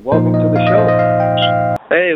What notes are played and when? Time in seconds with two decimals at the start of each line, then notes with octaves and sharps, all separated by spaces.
0.12 A#2 F3 D#4 C5
0.34 D#5
0.56 F5
0.67 D#5
0.78 C5
0.88 D#5
0.99 F5
1.20 G5
1.42 F5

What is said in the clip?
welcome to the show. Hey,